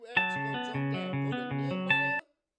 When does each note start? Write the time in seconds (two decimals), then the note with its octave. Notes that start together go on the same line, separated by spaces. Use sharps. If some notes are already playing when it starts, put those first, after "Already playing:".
0.17 F#3 A5
0.36 C#3
0.54 B3
0.74 C#3
0.94 F#3
1.13 C#3
1.32 B3
1.51 C#3
1.71 F#3
1.90 C#3 A5